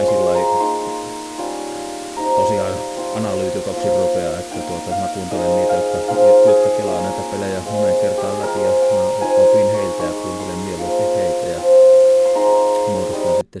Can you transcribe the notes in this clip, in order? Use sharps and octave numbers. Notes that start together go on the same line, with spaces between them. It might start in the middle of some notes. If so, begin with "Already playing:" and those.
Already playing: F3 G#3 C#4 F4
C6
A#5
A#3 D#4 C6
G3 C#4 F4
G3 C4 D#4 A#5
F3 C4 F4
F3 A#3 F4
A#3 D#4 G5
F5
F3 G#3 D#4 D#5
F5
F3 C4 D#4 F5
G#4
A#3 C#4 F4
G#3 C4 F4
G4
G#4
F3 G#3 C4 A#4
G5
F3 C4 D#4 G#5
C#6
G#3 D#4 C#6
C6
F3 A#3 F4
F3 C4 F4
C6
G#3 C4 D#4 A#5
G3 C4 D#4